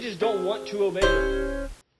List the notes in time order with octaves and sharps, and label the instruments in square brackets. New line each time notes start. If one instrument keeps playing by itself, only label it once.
[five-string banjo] C4 G#4
[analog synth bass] D1 [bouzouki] C#4 C5 [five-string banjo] E4 D5 [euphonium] G4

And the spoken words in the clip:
just don't want to obey them.